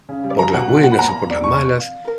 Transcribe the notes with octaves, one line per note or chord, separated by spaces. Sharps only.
C#3
G3
F#3 A#5
B2 F#5
B2 F#5
A#2 F#5
B5
A#3 A#5
A#3
E2
E2 C#6
C#6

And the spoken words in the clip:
por las buenas o por las malas,